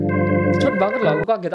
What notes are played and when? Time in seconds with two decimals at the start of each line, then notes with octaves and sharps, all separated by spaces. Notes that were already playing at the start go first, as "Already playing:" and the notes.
Already playing: G2 D3 F3
0.09 C5
0.91 C5
1.02 D#3 G#3 B4